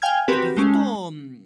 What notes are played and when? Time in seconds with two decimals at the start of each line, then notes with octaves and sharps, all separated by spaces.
0.02 F5 G5 G#5 F6 G#6
0.28 C4 F#4 G4 A#4 B4
0.57 G#3 A3 C#4